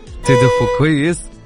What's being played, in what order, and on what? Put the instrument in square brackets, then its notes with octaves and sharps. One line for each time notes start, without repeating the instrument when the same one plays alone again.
[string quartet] B4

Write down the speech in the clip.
تدفوا كويس